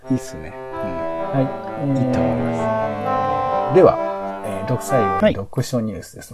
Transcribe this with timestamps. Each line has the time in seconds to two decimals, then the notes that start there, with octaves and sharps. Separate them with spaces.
0.03 C3
0.26 C3
0.49 C3
0.72 E4
0.96 E2
1.18 G3
1.42 A2
1.65 A2
1.88 A2
2.11 E2
2.35 E2
2.58 A3
2.80 D3
3.05 C4
3.27 D3
3.50 G3
3.73 E4
3.97 G3
4.19 G2
4.44 A3
4.66 G2
4.89 G4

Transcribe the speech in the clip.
いいっすね。うん。はい。えーいいと思いますでは、えー、読最後にはい読書ニュースです。